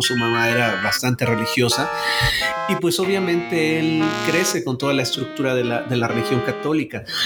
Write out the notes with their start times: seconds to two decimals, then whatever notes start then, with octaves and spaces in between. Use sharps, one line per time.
0.04 F6 G6 A#6
0.16 G6 D#7 E7 F#7 G7
0.34 F#6 A6 C#7
0.50 C#6 F#6 G6 B6
0.63 E6 F#7
0.83 D6 F#6 B6 C#7
1.25 A#4 D#5
1.71 A#4 D5 G#5 A5 E6
2.41 C5 E5 G#5 C6
3.04 A#2 F5
4.01 G#3
4.81 F4
5.16 D#4
5.59 D4 D#4
6.06 G#3 G4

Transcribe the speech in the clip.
Su mamá era bastante religiosa y pues obviamente él crece con toda la estructura de la, de la religión católica.